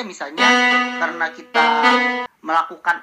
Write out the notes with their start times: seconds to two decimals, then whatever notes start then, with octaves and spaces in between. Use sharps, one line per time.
0.37 B3
1.54 A#3
1.83 B3